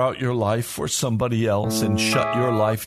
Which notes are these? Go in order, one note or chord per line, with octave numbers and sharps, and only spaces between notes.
A2
G#4 C#5 E5 D6 D#6